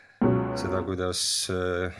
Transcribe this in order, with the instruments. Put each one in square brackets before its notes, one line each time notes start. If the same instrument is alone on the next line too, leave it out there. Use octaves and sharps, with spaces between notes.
[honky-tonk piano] C#2 B2 F#3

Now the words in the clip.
seda, kuidas